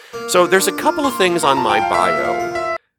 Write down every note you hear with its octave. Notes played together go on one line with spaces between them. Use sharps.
A#3
F3
D4
F4
A#3 C6
F3
A#5
F4
A5
F3 G5
F5
A#3 E5
F3
F5
F4
E5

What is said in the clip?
So there's a couple of things on my bio.